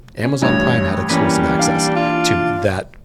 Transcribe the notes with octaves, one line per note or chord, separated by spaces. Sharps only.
C#4
A1 G2 C#5
E3 G3 A#3 C#4 B4
D4 F5
F4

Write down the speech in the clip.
Amazon Prime had exclusive access to that